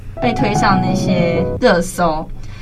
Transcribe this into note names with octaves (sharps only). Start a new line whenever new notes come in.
E5
B2 F#5
C#2 G#5
C#2 F#5
G#5
B2 F#5
C#2 C#5
F#3
D#5
C#2 C#5
C#3 B4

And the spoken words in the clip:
被推上那些热搜。